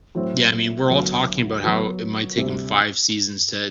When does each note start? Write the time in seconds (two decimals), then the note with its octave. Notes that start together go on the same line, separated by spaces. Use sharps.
0.15 A2 F#3 C4
0.89 D2 D3 F#3 B3
1.63 F#3 B3 F#4
2.37 D2 C3 G3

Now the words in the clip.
Yeah, I mean, we're all talking about how it might take him five seasons to